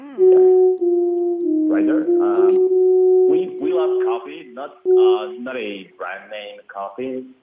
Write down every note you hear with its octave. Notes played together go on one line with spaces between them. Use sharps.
F#4
F4
D#4
F4
F#4
F#4
F#4
F#4